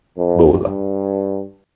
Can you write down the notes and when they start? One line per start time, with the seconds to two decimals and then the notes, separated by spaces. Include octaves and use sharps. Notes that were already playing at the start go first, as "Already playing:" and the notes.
0.17 F2
0.61 G2